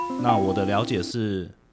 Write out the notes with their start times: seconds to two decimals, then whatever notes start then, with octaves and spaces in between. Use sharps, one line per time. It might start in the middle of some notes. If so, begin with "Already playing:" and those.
Already playing: F4 B5
0.10 C4
0.19 D4
0.28 E4 G5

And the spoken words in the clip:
那我的了解是，